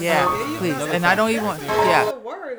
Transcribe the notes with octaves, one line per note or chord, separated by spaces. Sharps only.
F3
D#6
C#6
G#3 C6
A#5
C6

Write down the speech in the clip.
yeah. Yeah, please. And I don't even That's want- a, yeah. That's a word.